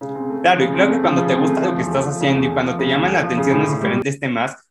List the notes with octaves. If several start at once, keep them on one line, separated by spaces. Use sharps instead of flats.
C#3
C4
A3
F3
C#3
C4
A3
F3
C#3
C4
A3
F3
E2
A3
F3
C#3
E2
A3
F3
C#3
E2
A3
F3
C#3
A2
A2
G3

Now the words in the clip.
Claro, y creo que cuando te gusta lo que estás haciendo y cuando te llaman la atención los diferentes temas,